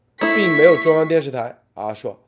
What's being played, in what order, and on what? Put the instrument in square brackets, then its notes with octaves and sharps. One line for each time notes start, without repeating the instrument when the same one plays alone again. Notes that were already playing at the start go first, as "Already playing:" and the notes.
[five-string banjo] A3 E4 [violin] C#6 B6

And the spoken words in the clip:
并没有中央电视台啊说，